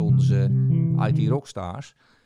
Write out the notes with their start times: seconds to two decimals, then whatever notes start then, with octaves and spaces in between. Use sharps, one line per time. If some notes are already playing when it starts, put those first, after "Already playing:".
Already playing: E3
0.09 C3
0.29 G3
0.50 C3
0.70 E3
0.90 C3
1.10 D#3